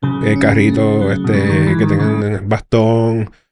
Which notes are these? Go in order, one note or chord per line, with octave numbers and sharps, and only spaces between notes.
C#3 F#3
C#4
A3
F#3
B2
C#3 G#3
D#3
E3 G#3
D#3
C#3 G#3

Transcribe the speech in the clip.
eh, carrito, este, que tengan eh, bastón,